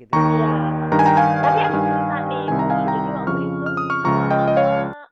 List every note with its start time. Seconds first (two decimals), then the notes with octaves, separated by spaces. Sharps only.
0.13 D#2 D#3 A#5 C#6
0.92 G2 D#3 A#5
0.99 G#5
1.06 G5 A#5
1.17 F5 G#5
1.43 F5 G#5
1.70 G2 D#3
2.48 C2 C3 D#3 G#5
2.59 A#5
2.70 F5 G#5
2.87 G5 A#5
3.27 F2 C#3 F3 C#6 F6
3.66 F6
3.77 D#6
3.90 C#6 F6
4.04 C#2 C#3 F3 A#5 C#6
4.31 D#5 G5
4.48 D#5
4.57 C#5 F5